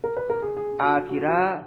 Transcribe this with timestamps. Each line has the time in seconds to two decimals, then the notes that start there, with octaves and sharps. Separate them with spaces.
0.04 A#4
0.17 B4
0.30 A#4
0.42 G#4
0.57 G#4
0.83 F#4
1.09 F#4
1.27 F#4